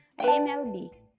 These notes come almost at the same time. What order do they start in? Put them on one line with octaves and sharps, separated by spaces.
G5 B4 A5 D5